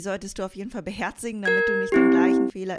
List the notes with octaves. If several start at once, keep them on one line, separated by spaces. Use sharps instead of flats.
A#4 G#6
C4 E4 G4